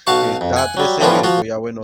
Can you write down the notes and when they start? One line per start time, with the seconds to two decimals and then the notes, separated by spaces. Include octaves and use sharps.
0.07 B1 F#4 F5 A5 C#6
0.41 F2
0.56 F#5 G#5
0.77 F#3 G3
1.00 A2 F3 G3 B3 C#4 F4
1.24 F3 F4 F#4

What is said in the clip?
que está 3-0 y después ya bueno.